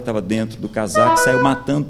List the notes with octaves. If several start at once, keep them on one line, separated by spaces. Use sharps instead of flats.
D#5
E4
B4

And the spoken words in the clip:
que estava dentro do casaco e saiu matando